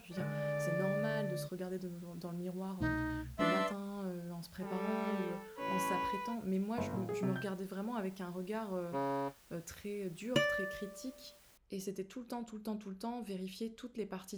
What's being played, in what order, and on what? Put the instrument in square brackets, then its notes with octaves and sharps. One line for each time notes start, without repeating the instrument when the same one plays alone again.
[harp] D3 G#3 [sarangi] D5
[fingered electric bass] C2 B2 A3 [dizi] D#4
[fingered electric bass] G#3 C#4 [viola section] D4 A5 C6 [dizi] B4 [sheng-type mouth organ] E5
[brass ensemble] G3 [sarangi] A4
[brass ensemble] A1 C#4 C#5 [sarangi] B4
[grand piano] G1
A#2
G#4
C3
G6
[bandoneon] C#3
[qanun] D5